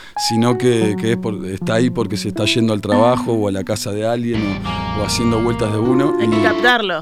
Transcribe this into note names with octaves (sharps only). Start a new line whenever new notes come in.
G#5
F#4
F#3
F3
F#3
E4
B3
A1 D#2 G3 D5
F2 A#3 G#5
G#3
D4 F4 F#4
E4 A4 C#5 E5